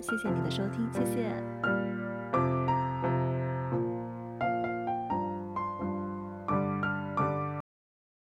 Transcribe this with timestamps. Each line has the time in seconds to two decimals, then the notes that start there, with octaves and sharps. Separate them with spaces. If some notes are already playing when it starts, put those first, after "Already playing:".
Already playing: F3
0.09 F6
0.26 F2 C3 F3
0.95 A#2 G3
1.64 A#2 G3 F6
2.33 F2 C3 F3 D6
2.68 A#5
3.02 F2 C3 F3
3.72 A#2 F3
4.41 A#2 F3 F5
4.64 F5
4.87 G5
5.10 G2 F3 A#5
5.56 C6
5.79 G2 F3
6.48 G2 D3 G3 D6
6.83 F6
7.17 G2 D3 G3 D6